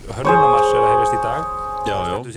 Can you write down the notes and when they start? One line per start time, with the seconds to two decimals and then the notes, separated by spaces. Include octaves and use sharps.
0.25 G#4 C5 C#5